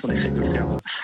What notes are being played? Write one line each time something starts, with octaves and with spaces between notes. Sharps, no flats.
C#2 C#3 F#3
E2 C#3 F3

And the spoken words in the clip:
On essaye de le faire, euh,